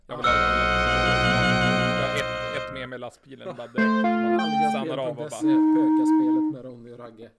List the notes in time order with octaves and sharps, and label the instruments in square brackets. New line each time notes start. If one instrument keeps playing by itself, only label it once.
[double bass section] B1 A#2 [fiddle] C5 D#5 [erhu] F#5 [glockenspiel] E6 F6 C#7
[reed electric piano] A3 [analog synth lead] C5
[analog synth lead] F4
G5
[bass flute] D#4